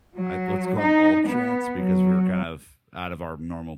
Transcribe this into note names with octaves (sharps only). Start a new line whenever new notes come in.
F#3
D#4
B3
F#3